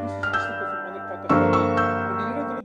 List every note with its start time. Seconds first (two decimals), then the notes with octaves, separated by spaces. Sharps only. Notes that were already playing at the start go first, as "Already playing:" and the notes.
Already playing: G2 D4
0.23 F6
0.33 E6 G6
1.29 G2 D3 F3 A#3 C#6 E6
1.53 C#6 E6
1.77 E6 G6